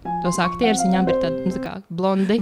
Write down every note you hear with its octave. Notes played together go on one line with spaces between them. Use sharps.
F3 G#5
C6
F3
C#6
C4 F#5
F5
C4 F#5
C5
C3
C4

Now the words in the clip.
tos aktierus, viņi abi ir tādi nu, tā blondi.